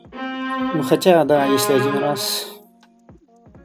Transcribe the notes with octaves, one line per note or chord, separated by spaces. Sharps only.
C4
G#3